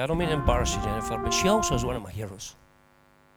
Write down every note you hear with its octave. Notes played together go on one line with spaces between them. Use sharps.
D#3
C#3 F4
D#3
A#3 G4
F4
C4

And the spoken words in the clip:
I don't mean to embarrass you, Jennifer, but she also is one of my heroes.